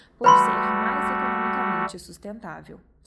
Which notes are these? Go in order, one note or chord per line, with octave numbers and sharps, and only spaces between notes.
G3 A3 F#4 B4 B5 C6